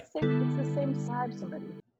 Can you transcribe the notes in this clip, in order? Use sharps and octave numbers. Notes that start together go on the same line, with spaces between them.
D3 G3 B3 E4 A4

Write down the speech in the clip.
it's, the same, it's the same side somebody